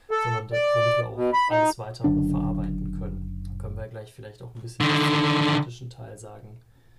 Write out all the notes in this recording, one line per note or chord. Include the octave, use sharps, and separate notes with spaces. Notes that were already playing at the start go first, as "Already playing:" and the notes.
A4
D5
B2
B5
D#4
F#1 F#2 D3 D4
D3 D#3